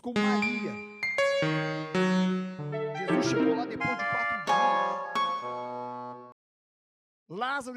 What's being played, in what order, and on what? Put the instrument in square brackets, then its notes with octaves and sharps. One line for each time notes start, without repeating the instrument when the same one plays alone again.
[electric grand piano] G#3
D7
C7
C#5
D#3
F#3
[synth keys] D3
A4 E5
G5 B6
F3 D#4 E4 G4 A4 C#5
C3 E4 F6
C4 D#4 A#4
[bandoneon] F5 G#5 C6
D5 F5
[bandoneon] F3 G3 [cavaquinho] C#5 G#5
[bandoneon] F3 [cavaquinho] C#6
[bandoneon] B2